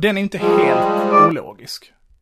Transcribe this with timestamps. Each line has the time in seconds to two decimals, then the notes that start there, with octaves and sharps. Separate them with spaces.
0.40 F3 G3 G#3
1.12 D5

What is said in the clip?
den är inte helt ologisk.